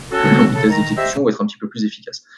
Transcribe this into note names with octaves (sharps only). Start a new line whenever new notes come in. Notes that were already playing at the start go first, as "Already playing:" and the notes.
C#4 F#4 A4
C#3 A4
D#3 A#5
G4 C5 D#5 E5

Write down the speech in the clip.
gagner en vitesse d'exécution ou être un petit peu plus efficace.